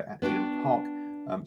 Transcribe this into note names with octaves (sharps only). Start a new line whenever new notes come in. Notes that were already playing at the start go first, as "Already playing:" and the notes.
B3 D4 F#4 G5